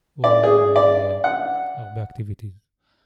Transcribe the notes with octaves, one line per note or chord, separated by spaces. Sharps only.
D5
G#4
D5
F#5